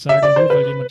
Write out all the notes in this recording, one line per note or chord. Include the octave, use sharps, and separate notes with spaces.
E5
D5
C5
B4